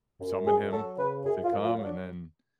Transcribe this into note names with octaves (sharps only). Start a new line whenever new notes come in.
F#2
F#2 G#4
F#3 A4
C#3 B4
F#2 G#4
F4
F#2
F4
F#3
D4